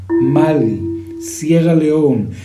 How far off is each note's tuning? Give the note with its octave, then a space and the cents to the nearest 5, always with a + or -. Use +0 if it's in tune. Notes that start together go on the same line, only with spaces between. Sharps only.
E4 +15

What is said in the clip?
מאלי, סיירה ליאון,